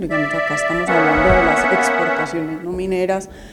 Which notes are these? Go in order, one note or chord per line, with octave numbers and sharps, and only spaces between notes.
D5 E5
A#3 B3 C#4 E5 F#5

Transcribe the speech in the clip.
Digamos, acá estamos hablando de las exportaciones no mineras,